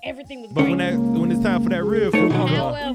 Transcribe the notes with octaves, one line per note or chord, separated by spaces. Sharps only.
C#2 C#4
A#3
G#4
A3 D#4 C#5
B2 D#3 F#3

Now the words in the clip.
Yeah. Everything was But great. when that when it's time for that real food, what to her- come, However- let